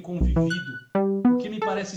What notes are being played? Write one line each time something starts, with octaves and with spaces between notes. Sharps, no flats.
B1
E3
F#6
G3
B3
A4